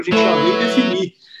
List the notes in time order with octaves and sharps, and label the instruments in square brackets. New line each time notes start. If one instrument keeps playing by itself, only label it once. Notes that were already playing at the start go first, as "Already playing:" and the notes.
[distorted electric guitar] F#3 [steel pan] A3 [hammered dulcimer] E4 C#5 [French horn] B4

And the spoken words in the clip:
a gente já ver e definir.